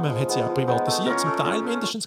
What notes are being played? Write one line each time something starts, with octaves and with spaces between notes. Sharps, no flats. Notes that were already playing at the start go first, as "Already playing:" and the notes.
Already playing: G#3 B3 D#4
F3
G#3 B3 D#4
F3
G#3 B3 D#4
A3
C#4 F4 A#4
A3
C#4 F4 A#4
A3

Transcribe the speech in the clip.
Man hat sie auch privatisiert, zum Teil mindestens.